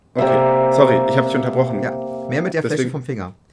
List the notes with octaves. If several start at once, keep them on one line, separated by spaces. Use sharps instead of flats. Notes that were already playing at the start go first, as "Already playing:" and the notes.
C3 A#3 D5 E5